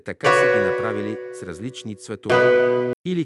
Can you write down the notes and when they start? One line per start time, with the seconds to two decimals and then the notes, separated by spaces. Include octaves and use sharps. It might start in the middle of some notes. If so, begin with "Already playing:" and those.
0.24 F#4 B4 C#5 D5
2.30 B2 B3 B4